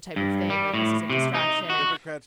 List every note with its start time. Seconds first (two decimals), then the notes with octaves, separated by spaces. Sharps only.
0.16 G2
0.50 G3
0.74 A2
1.10 C3
1.34 D#4
1.70 F#4